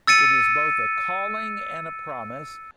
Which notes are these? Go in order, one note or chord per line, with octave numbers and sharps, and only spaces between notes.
E6 A6 C#7 D#7